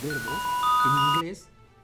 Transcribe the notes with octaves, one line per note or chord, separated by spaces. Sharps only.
F#6
B5
B5
D#6
F#6
B5